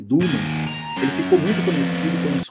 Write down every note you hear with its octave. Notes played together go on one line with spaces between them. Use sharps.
D#2 G#5
A#5
F#2
F2 B3